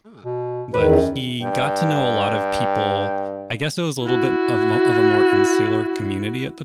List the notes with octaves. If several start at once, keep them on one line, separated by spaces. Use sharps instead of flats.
B2
E2 D#3 B4
F#2
G2 G5
E4 F#4